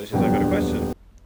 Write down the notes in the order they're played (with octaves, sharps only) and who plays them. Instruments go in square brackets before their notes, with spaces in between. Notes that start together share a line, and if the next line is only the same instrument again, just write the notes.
[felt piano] D#1 F2 F#3 B3 D4 G5